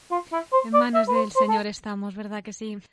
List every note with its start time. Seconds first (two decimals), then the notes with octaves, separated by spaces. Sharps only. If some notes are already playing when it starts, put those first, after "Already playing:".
0.11 F4
0.32 E4
0.53 C5
0.74 D5
0.94 E5
1.08 B4
1.15 C5
1.36 C5
1.49 A4